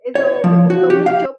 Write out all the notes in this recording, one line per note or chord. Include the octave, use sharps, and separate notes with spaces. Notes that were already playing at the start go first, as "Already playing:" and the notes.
C#5
F3
F#4
G4
F5